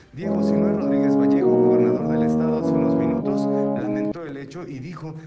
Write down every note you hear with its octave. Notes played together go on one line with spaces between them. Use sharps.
F#2 E3 G#3 C#4
C#3 G#3 C#4
B2 F#3 A#3 D#4 F#4
D#2 D#3 A#3
F#2 E3 A#3 C#4
C#3 G#3 C#4
G#3 D#4